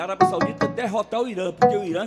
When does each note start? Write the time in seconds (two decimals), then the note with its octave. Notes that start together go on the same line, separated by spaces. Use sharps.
0.21 F#4
0.41 C#4
0.61 C#4
1.62 B3